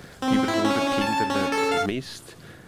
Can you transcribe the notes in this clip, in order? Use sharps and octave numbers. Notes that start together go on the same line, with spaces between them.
C4
E4
C#4
A5
C#4
A4
F5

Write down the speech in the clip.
über 100 Kinder werden vermisst.